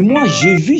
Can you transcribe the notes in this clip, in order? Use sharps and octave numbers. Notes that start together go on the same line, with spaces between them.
D#3
D5
C4
F5